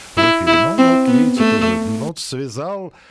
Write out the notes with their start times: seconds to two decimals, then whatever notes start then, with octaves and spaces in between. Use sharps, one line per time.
0.17 E4
0.47 E4
0.78 C4
1.07 B3
1.38 A3